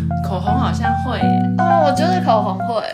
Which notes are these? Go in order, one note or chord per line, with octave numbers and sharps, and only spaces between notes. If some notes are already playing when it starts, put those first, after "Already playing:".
Already playing: F2 C3 E3 A3
F5
F2 C3 E3 A3 F#5
G5
A2 F#3 B3 F#5
F#5
G5
F#5
A2 F#3 B3
F5